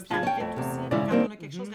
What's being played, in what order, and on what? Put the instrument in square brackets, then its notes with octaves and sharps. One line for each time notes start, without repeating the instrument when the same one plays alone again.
[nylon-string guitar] F4 G#4 [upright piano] A5 G#6
[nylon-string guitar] C#4 G5
[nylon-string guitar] F2 [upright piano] A3
[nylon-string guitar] E2 C3
[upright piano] G#2 E4 D5 [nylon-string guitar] C#3 C#4
[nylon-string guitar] D#3 A#3 D4 [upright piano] C4